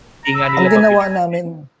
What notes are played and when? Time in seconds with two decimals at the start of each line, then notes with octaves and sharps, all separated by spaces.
0.24 A#5
0.35 E6
0.45 B5
0.55 A#5
0.65 G#5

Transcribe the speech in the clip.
hindi nga nila ang ginawa mabili- namin